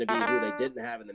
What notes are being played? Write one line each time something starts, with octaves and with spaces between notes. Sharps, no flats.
A3
D#4
A#3
D4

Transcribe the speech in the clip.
to be who they didn't have in the